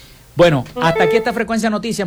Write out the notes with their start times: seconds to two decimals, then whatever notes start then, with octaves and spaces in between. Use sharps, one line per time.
0.76 B3
0.85 E5
0.95 A4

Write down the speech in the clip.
Bueno, hasta aquí esta frecuencia noticias.